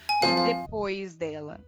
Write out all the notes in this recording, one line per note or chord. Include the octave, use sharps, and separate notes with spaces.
G#5
F3 C4 F4 F5
F5